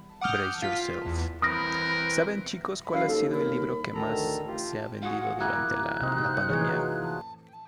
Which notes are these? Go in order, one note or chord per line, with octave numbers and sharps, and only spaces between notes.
F#5 D6 D#6 F6 G6
F4 B6
E2
E3 C4 A#4 B4 D#6 F6 A#6
F#2 F5
D#2 A4
A#4
D2 D#3 A4 A#5
F4 G4
F4 F#4 G#4 F#5
A#3 E4 G#4 F#6
C3 C4 D#4 C5
E3 G#4 C#5
F#3 F4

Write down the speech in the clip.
Brace yourself. ¿Saben chicos cuál ha sido el libro que más se ha vendido durante la, la pandemia?